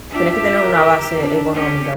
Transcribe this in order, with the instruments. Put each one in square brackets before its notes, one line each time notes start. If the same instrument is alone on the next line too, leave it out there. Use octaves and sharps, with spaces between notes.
[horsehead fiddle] D4 F4 [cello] G4 E5
[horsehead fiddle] A#4
D4
[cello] C#4 G4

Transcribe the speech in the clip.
tenés que tener una base económica.